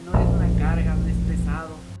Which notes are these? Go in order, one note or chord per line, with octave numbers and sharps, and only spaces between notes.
E1 A#1